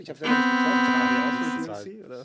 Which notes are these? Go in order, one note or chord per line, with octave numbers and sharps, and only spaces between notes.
B3 C4